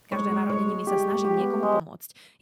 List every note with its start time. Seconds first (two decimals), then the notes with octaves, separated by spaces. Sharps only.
0.12 G#3 C#5
0.31 G#3
0.49 G#3 C#5
0.69 G#3
0.87 G3 G4
1.12 G#3
1.25 G4
1.37 B3
1.63 G#3